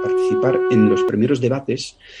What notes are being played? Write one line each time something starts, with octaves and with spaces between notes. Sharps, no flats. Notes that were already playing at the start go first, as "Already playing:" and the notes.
Already playing: F#4
F#4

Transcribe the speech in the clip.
participar en los primeros debates,